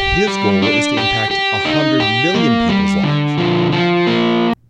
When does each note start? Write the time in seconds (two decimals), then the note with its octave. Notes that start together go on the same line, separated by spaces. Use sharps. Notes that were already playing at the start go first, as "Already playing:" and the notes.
Already playing: G4
0.27 G3
0.62 D4
0.97 G4
1.31 G4
1.65 D#4
2.00 G4
2.34 A#3
2.69 G3
3.03 D3
3.38 F3
3.72 F3
4.07 A#3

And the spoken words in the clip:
his goal is to impact 100 million people's lives.